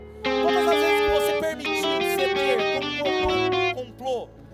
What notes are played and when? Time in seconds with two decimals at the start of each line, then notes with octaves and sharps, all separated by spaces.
0.25 C4 G#4
0.49 C4
0.72 D4
1.66 D#4 G4
1.84 E4
2.01 F4
2.19 F#4
2.36 C#4
2.60 D#4
2.83 D4
3.06 D#4 F#4
3.30 E4
3.53 F4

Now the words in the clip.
Todas as vezes que você permitiu ceder, concordou com um complô,